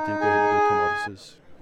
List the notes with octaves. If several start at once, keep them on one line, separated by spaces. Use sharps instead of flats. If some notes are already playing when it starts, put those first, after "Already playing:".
Already playing: D#4
G#4 G#5